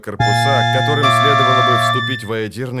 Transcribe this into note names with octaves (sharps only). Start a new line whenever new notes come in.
A#2 F5 G#5 A6
C#5 E5 F5 D6